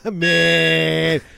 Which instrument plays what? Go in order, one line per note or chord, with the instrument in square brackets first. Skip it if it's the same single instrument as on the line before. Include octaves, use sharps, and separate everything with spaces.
[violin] G#6 [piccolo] F7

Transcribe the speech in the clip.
Men,